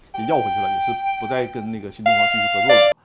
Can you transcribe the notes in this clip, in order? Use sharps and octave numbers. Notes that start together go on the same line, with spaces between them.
G5
F5
D5